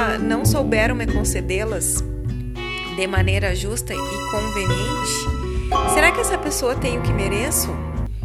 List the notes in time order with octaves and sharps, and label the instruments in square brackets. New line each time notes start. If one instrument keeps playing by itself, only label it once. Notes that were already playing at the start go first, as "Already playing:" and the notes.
[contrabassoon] G2
A2
D2
A#1
C#2
[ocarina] F4 [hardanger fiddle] F#4 G#4
[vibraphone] C#4 C#5 [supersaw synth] B5 E6
[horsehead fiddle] F4 G4 [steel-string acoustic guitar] G#4 C5 E5 [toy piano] F#5 C#6
[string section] D#2 B2 [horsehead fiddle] F4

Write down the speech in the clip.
não souberam me concedê-las? de maneira justa e conveniente? Será que essa pessoa tem o que mereço?